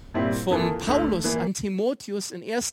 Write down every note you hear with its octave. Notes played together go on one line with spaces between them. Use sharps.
A#2 G3 C4 E4 G4
F2 E3 A#3 F4 A4
D2 D3 A3
E3 A#3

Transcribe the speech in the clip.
vom Paulus an Timotheus in 1.